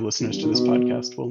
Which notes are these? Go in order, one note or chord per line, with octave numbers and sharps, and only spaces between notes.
E2
G2
D#3
B2